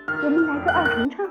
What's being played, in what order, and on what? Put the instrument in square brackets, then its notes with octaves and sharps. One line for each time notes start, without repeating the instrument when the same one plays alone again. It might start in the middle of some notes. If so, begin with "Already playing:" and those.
[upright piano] D#3 F6
D#3
F6
F1
F#6
D#3
F#6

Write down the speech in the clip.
我们来个二重唱。”